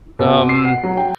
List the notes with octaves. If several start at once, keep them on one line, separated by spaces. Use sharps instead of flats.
B2
C7
F#5
F#3
G5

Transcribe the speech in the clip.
Ähm,